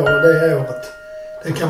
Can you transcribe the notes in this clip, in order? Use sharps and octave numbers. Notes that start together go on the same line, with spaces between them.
D#5 F6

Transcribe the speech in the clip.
år och det året? Det kan